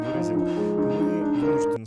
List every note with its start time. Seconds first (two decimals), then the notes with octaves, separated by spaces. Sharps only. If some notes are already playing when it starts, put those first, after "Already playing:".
Already playing: D#4
0.14 F3
0.35 D#4
0.56 G#3
0.78 D#4
1.00 D#4
1.21 D4
1.42 A#4